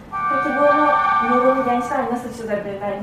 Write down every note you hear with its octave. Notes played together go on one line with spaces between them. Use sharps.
F#5 G5 A5 D6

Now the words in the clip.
Peki bunu yolunu gençler nasıl çizebilirler?